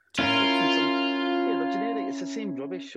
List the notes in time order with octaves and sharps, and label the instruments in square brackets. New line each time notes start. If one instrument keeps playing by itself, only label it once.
[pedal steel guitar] C#4 E4 A#4 [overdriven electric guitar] F4